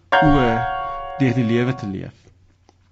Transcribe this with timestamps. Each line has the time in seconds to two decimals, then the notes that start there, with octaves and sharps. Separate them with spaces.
0.12 C#5 F5 F#5 A#5 C#6 G6